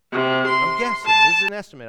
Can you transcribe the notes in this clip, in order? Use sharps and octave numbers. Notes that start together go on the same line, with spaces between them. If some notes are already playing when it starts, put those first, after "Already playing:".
C3
C6
A5